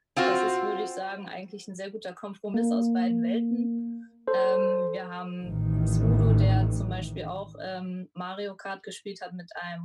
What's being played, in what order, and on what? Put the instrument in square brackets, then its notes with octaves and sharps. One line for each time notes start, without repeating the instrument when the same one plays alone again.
[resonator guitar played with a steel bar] C4 F4 F#4 C5
[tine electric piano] A#3
A4 C5
[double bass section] A1 D#3 E3